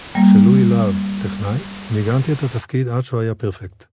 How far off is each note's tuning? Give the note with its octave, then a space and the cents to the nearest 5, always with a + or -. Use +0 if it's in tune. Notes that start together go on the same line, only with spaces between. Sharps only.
G3 +0 A#3 +0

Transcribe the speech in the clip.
כשלואי להב, טכנאי, ניגנתי את התפקיד עד שהוא היה perfect.